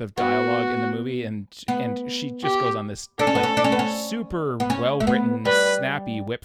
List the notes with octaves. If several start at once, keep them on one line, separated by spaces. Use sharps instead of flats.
B3 F#4
B3
G4
D4 A4
C#4
B3
C#4
D4
C#4
B3
C#4
B3
C#4
A3
B3
G3 B4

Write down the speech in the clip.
of dialogue in the movie, and and she just goes on this like super well written, snappy, whip